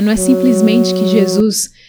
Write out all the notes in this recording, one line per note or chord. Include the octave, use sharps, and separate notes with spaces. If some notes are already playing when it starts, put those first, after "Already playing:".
F#3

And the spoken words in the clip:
Não é simplesmente que Jesus